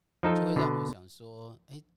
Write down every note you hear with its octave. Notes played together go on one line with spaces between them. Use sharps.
F3 D#4 A4
B2 D3